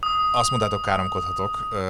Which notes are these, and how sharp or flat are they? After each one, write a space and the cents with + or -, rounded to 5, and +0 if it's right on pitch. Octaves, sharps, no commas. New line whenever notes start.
D#6 +10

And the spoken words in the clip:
Azt mondtátok, káromkodhatok